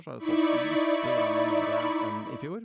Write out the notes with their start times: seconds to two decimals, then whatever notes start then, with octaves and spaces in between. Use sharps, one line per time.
0.17 D#4 E4 D5 B5 C#6